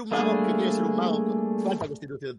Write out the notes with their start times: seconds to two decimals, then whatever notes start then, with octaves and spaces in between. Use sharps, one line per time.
0.11 G3 A3 A#3 D4 G#4